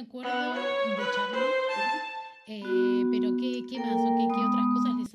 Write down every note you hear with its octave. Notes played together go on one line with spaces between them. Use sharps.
B3
C#5
B4
C5
A5
B3 F#4
A#3 A4 A#4 G5
G#3 B3 D#6